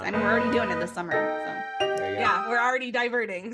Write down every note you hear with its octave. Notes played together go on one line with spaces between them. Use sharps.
F#1 B4 D#5
D#4 A4 D#5 G5 A#6
G4 D#5 F7
D#6 E6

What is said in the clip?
I mean, we're already doing it this summer, so there you go. Yeah, we're already diverting.